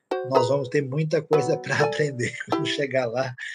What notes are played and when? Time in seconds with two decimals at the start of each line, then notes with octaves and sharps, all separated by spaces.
0.11 F#4 C5
0.35 G#4 B4 A#5
1.33 F#3 B3
1.80 A4 D5 G#5
2.52 E4 G4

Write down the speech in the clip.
nós vamos ter muita coisa para aprender quando chegar lá.